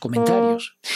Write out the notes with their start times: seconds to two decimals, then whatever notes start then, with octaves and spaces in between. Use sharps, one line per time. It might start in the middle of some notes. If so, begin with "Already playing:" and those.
0.16 A#3